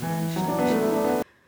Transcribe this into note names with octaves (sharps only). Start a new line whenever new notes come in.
E3
F#3
D4
B3
A3
E4
D4
B3